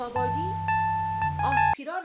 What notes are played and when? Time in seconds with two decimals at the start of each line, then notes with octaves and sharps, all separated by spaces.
0.16 G2 E3 A5
0.68 A5
1.22 F2 D3 A5
1.39 G#5
1.52 G#5
1.57 A5